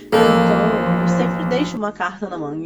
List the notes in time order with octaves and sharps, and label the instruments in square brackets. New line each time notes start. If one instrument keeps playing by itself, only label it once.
[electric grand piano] A1 [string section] F3 [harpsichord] A#3 D#4 [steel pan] A4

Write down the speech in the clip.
Então, eu sempre deixo uma carta na manga.